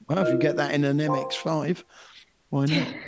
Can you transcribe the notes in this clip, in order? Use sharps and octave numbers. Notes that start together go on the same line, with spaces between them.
E4 F4 A#4 D#5 F6
A#4 C5 F5 G5 A#5 C6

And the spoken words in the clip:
Well, if you get that in an MX5, why not?